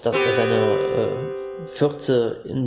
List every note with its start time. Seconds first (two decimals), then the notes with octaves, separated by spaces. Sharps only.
0.12 B3 C4 G4